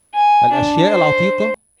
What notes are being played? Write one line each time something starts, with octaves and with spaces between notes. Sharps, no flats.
G#5
D4
C5